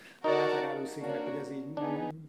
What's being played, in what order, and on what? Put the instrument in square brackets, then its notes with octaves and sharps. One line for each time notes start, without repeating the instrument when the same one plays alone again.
[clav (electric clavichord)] D#4 [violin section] F#4 A#4 D5 F#5 A5
[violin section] A#3 D4 F#4 A#4 C#5
[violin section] B3 D#4 G#4 [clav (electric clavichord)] D4